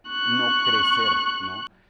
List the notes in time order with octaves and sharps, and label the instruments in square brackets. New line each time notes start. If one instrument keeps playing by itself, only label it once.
[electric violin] C#6 F#6